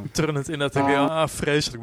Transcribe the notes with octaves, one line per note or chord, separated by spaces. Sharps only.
C#3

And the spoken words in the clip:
alternend in dat ik denk, ah, vreselijk.